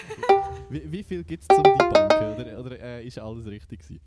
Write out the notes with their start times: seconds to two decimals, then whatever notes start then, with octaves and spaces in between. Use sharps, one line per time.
0.29 G4
1.50 G4
1.65 G4
1.80 F4
1.95 D#4
2.10 D#4